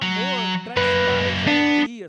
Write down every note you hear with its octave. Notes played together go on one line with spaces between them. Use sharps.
F#3
F#2 A#3 B4
B3 D4